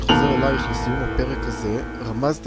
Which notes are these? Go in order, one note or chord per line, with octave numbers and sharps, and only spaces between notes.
D#2 B2 A4 F7 F#7